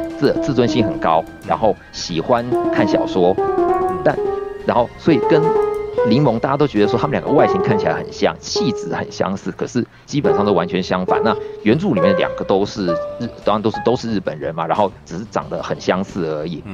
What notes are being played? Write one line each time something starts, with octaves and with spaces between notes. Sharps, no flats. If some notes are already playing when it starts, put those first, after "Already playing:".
Already playing: E4
E4
D#4
E4
F4
E4
D#4
E4
G4
F#4
F4
F#4
F#4
G#4
G4
G#4
A4
G#4
A4
G#4
B4
G4
A4
F#4
G4
G#4
A4
G#4
G#4
G4
A4
G#4
C#5
C5
D5
G#5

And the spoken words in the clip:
自自尊心很高，然后喜欢看小说，但然后所以跟。柠檬，大家都觉得说他们两个外形看起来很像，气质很相似，可是基本上都完全相反。那原著里面两个都是日，当然都是都是日本人嘛，然后只是长得很相似而已。